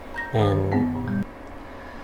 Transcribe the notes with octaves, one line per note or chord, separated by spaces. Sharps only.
A#5 G6 A#6
D3 D#3
F#2 B3 C4
A#2
G3